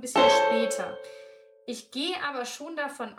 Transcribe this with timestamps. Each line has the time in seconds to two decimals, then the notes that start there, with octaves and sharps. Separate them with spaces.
0.16 A4 C5 C#5